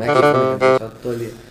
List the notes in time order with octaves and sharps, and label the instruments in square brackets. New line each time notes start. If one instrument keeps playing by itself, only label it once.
[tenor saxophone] D3
C3
D3
C3
C3